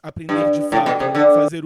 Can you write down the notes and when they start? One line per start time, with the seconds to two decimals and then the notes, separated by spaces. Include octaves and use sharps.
0.29 G2
0.72 A2
0.86 B2
1.00 C3
1.15 D3